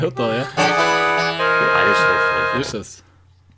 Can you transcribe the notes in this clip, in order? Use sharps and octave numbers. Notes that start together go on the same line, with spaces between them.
G4
D3 F3 C#4 G#4 D5 F#5 D#6
E3 E4 B4
E3
A#4 C5 D#5 G#5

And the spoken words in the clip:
Wird er, ja. ja. Alles schnell frech. Ist es.